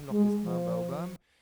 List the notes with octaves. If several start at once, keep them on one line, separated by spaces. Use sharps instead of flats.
G#3
F3